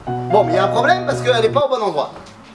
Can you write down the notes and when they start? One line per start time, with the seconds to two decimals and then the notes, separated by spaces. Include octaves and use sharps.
0.07 B2 F#5
0.30 F5
0.41 B2
0.49 F5
0.53 D#5
0.76 B2
1.10 B2
1.45 A#2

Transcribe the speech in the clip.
Bon, mais il y a un problème parce qu'elle n'est pas au bon endroit.